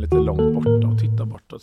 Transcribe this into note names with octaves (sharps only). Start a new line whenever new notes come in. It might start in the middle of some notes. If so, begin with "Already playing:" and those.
Already playing: D#2
D#3 F#4
A#3 A4
A2 A#4